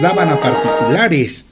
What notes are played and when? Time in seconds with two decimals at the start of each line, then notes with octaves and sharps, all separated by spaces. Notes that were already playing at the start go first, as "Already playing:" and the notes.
Already playing: G#4
0.17 D#4
0.42 D#4 A#4
0.55 C#4
0.68 D#4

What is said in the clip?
daban a particulares,